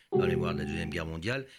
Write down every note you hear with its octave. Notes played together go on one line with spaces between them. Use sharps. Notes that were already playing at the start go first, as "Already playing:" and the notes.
C3 G#3 F#4 G4